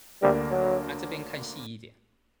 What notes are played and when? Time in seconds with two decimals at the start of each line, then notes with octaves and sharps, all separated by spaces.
0.22 D2 D3 G3 A#3 D4 A#4
0.51 F#3